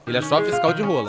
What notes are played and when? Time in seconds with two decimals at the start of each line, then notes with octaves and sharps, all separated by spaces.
0.07 D#3
0.22 C#4
0.38 G#3
0.52 F4
0.68 D#3
0.83 C#4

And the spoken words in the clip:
Ele é só fiscal de rola.